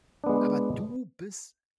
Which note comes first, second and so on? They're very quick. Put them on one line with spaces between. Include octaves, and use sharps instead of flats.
D4 B3 G#3